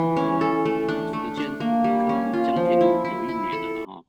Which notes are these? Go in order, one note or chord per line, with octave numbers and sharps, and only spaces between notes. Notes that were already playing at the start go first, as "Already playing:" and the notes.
Already playing: E3
C#4
A4
A3
D4
A3
D4
A#3
G3
C#4
F4
F3
E4
E4
E4
A4